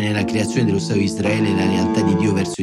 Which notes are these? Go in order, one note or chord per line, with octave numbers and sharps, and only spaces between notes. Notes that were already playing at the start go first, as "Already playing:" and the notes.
Already playing: A2
A#3 C#4 F4
E3
A3 E4
A#2
A2 E3
G3 A#3 E4
E3
F4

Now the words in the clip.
nella creazione dello Stato di Israele la realtà di Dio verso